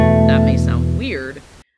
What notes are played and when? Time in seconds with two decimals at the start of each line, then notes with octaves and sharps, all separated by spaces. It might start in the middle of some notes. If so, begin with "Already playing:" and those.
Already playing: E2 B2 A3